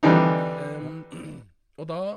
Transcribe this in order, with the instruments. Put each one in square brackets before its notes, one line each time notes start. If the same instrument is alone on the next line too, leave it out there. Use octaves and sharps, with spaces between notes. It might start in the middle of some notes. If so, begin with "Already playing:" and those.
[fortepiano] D3 E3 G3 C4 D4 D#4